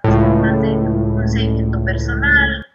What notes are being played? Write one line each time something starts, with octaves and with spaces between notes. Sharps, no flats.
C#2 A2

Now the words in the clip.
cuestión más de un seguimiento personal,